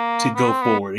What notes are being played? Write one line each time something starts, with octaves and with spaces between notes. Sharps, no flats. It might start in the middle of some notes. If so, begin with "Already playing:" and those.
Already playing: A#3
B3
C4
B3